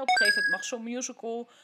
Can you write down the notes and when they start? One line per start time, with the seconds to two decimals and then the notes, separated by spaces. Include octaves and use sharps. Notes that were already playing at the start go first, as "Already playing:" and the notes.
0.08 F#5
0.17 G6
0.25 G#6